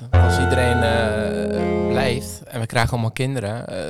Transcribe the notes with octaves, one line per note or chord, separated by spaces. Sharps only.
F2 A3 A#4 F#5
G#3
F3